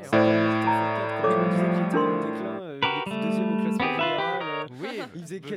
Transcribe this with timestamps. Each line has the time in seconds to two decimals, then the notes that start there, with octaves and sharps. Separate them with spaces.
0.13 A2 E4 C5 D5 F#5
0.67 A#5
1.23 F3 G3 A4 C#5 D6
1.94 D4 A#4 C6
2.83 F#4 G4 A#4 B4
3.06 G3 A3
3.80 B3 C4 G4 G#4
3.99 F4 B4 E5
4.18 G4 B4
4.40 A#4 C#5 D#5